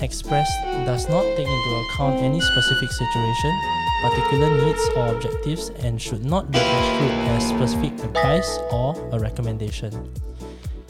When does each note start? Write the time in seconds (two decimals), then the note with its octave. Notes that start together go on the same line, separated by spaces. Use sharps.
0.29 G5
0.65 F#4
1.06 C5
1.47 C6
2.01 C4
2.40 F#6
3.01 A#5
3.99 A4 A#4
6.54 A#3 E4 F4 G4 B4
8.15 B4 E5 G#5 D#6 A#6 B6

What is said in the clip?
expressed does not take into account any specific situation, particular needs, or objectives and should not be construed as specific advice or a recommendation.